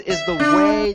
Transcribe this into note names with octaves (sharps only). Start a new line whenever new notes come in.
E5
D4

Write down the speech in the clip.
is the way